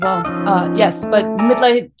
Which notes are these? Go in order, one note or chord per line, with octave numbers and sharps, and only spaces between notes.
A4 F5
F3 C#4 D#4 D#5
A3
A4 D5 E5 G#5 A#5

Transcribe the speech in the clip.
well. Uh, yes, but midlife